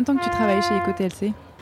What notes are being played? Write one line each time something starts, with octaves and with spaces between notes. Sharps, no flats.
F4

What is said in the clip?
de temps que tu travailles chez EcoTLC